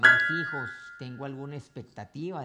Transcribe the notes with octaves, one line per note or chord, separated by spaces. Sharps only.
F6 F#6 G#6 B6